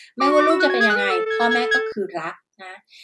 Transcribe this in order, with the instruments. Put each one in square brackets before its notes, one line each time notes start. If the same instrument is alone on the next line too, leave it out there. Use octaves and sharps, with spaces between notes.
[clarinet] F#4 [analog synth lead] D6
[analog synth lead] C#6
D6
E6
F#6
G#6
[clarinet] G#4 [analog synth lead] G#6
[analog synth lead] F#6
[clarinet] B4
[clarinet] A4 [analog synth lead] E6
[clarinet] A4 [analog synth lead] G#6
[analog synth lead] G#6
G#6
G#6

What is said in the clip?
ไม่ว่าลูกจะเป็นยังไง พ่อแม่ก็คือรักนะ